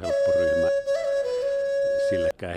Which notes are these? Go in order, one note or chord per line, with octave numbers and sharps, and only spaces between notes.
E5
C#5
C#5
E5
C#5
B4
C#5